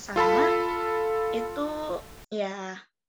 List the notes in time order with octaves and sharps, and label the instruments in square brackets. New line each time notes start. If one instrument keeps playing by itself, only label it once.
[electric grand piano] F4 A4 A5 B5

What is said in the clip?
sama itu ya